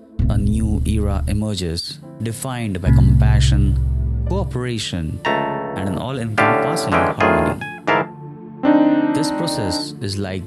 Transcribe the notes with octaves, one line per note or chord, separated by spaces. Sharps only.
D1 B1
C2 A2 C3
C#2 A3 A5 A#5
A2 D3 C#4 G4 F5 A5
D3 E3 G#3 C#4 G5
D2 A2 D#3 F4 G#4
G#5
G#2 E3 E4 A#4 F5 A5
C4 D4 D#4